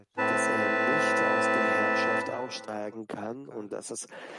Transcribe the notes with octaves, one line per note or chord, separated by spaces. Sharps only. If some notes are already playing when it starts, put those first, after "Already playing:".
A2 C4 B4 A5